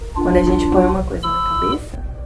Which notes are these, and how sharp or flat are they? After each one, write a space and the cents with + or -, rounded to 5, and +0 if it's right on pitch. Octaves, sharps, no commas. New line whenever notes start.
D4 +0 F4 +0
B5 +30 E6 +0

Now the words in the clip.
quando a gente põe uma coisa na cabeça,